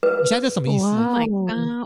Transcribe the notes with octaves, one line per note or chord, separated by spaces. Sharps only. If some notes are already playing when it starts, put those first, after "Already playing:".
B4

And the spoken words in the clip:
你现在这什么意思？” Oh my 哦 god!